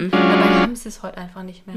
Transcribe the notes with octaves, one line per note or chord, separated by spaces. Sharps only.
F#3 G#3 C#4 D4 F4